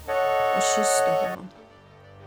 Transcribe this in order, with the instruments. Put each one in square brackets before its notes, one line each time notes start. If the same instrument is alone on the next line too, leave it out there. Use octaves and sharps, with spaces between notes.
[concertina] A4 C#5 D#5 F#5